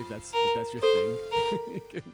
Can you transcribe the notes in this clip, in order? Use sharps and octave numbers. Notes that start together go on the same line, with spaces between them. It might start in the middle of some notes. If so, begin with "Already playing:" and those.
Already playing: F4
A#4
A4 C5
A#4